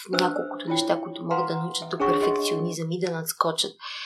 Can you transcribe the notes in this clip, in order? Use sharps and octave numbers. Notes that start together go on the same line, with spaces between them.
D4 B4 C5 E5 E6
E4 F4 C#5 G5
B4 F5 F#5 A#5 C6
E5
D4 G#4 C#5 F#5 C#6
F#4 G#4 D#5 E5 C6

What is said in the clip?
няколкото неща, които могат да научат до перфекционизъм и да надскочат